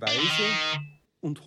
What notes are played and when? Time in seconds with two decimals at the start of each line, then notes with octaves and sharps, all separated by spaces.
0.07 D4
0.19 D3
0.31 D#3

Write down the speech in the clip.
Weise und